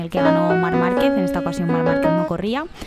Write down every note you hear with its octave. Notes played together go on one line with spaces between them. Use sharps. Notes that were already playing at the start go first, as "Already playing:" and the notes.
C#4
D#4
F#4
B3
C#4
B3
C#4
D#4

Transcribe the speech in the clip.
el que ganó Mar Márquez. En esta ocasión Mar Márquez no corría